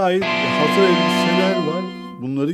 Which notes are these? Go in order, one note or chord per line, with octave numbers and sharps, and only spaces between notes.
F#3 B3 D4 F4 G#4 E5 C6